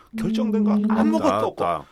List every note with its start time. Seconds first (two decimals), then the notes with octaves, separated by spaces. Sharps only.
0.14 A3
0.48 G#3
0.83 A3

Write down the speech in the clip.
결정된 거 아무것도 없다, 없고 없다.